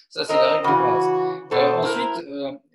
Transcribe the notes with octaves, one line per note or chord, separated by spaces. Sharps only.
C4 A#4 D#5
C#3 E3 F#4
B2 A4 C5
E4 A#4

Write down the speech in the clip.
Ça, c'est la règle de base. Euh, ensuite, euh,